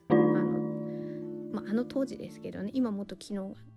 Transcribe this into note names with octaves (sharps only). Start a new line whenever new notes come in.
D#3 A3 D4 D#4 F4 D5